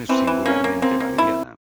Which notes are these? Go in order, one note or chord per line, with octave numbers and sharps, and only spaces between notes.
E3 C4
E3
A#3 C#4
A#3
A#3 C4
A#3
E4